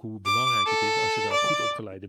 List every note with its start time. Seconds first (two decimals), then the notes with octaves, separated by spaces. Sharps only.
0.25 D6
0.66 A4
1.32 D5